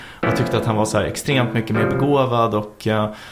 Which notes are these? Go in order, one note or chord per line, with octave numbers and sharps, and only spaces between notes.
E3 F3 A3 B3 C#4 E4
A2
C2 C#3 F3 G3